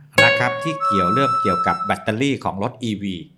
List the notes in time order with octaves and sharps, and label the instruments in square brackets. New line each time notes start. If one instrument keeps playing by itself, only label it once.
[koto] C#5
[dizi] E6